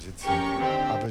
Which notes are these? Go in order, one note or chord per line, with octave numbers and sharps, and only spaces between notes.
F2 C#4 G4 A#4 C#6
D3 D#3 C4 G4 C5